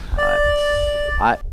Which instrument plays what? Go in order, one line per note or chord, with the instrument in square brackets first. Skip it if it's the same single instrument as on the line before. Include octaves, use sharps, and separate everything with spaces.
[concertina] D5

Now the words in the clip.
Nej, nej